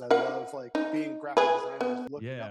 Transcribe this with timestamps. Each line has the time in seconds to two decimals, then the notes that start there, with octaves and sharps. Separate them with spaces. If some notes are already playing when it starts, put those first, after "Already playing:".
0.11 A#4 F5 F#5
0.75 D#4
1.37 G#3 G#4 B4
1.81 B3